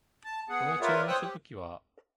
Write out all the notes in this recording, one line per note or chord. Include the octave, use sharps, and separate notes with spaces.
A5
B3 G#4 F#5
F4 A#4 B4 C#5 D5 E5
C5 C#5 G5 D#6 E6 F#6
G4